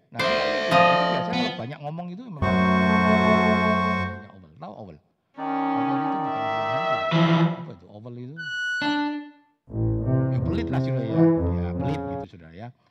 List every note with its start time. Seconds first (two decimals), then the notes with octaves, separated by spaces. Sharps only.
0.19 C5 D5 E5
0.71 F3 D#5
1.33 B3
2.42 F#2 A3 F#4 C5 C#6
5.38 D#3 C#4 D#4 D5
6.30 E5
7.12 E3 F3 G3
8.39 F#6
8.82 D4
9.70 A1
10.04 C3
10.39 E2
10.68 C3
11.10 E3
11.40 F2
11.77 C#3